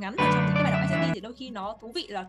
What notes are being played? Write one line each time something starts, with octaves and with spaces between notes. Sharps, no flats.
F#2 D3 A3 D4 B4
D5
E5
E3 D4 E5